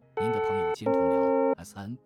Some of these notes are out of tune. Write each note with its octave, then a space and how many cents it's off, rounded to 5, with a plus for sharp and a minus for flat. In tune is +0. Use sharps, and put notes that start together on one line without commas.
A4 +0 F#5 +25
C#4 -45 A#4 -35